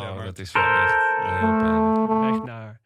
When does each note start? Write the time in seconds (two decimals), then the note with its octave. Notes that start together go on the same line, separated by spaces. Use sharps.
0.55 A4 A#4 C5
1.42 A3
2.09 A3